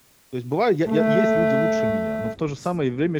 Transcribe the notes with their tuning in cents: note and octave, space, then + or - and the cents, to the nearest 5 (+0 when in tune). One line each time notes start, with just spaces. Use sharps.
A3 +0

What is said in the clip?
То есть, бывает, я, я, есть люди лучше меня, но в то же самое время,